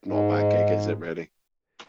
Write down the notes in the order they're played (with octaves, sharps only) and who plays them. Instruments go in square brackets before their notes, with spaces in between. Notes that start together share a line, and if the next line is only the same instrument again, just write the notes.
[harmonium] G#2